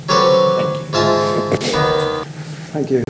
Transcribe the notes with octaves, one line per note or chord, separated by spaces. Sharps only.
F#3 C#4 G4 A4 B4 C5
G#2 F4 E5 G#5 A5
D#2 D#3 B3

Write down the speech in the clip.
Thank you. Thank you.